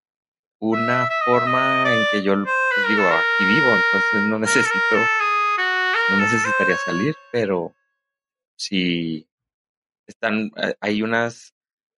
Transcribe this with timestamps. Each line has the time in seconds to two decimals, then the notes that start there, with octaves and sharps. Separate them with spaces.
0.73 E5
1.10 E5
1.22 D#5
1.34 E5
1.47 D#5
1.85 D5
2.46 C5
2.72 B4
2.85 A#4
2.98 A4
3.11 A#4
4.46 A#4
4.66 A4
4.71 A#4
4.95 A4
5.20 G#4
5.58 F#4
5.95 A#4
6.20 A4
6.45 C5
6.70 C#5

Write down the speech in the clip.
una forma en que yo, pues digo, aquí vivo, entonces no necesito, no necesitaría salir, pero si están, eh, hay unas